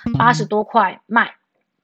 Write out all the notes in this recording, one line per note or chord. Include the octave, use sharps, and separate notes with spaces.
A#3
C3
D#3